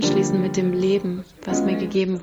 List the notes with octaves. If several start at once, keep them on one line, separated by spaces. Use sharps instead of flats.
D3 F3 G3 A#3
G#3 B3 C#4 F4 F#4